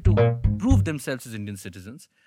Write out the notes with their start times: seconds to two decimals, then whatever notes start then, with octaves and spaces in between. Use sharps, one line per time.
0.05 G#2
0.17 A#2
0.44 G#2
0.70 G2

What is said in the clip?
to prove themselves as Indian citizens,